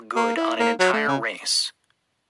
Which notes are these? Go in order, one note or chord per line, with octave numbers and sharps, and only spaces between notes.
A#3
E4
A#3
F#3
A3
C#3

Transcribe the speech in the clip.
good on an entire race.